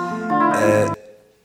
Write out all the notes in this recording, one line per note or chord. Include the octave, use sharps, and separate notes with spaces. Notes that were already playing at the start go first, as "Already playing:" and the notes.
Already playing: F3 B3 F4
A3
D3 F4
E4
D3 D#4
E4
G#1